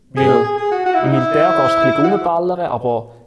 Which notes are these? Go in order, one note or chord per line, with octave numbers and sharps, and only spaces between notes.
G#4
G#4
G#4
F#4
F#4
E4
D#4
E4
F#4
E4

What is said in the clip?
Weil Ja. im Militär gehst du ein bisschen rumballern, aber